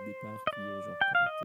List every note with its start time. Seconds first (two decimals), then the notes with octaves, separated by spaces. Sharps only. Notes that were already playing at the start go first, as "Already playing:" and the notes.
Already playing: C5
0.47 D#5
0.53 D5
1.01 G5
1.15 F5
1.26 D#5